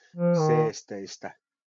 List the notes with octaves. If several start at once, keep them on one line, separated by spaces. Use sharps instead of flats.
F3
D#3